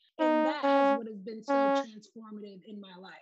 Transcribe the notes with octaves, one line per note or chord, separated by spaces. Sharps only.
D#4
C#4
C#4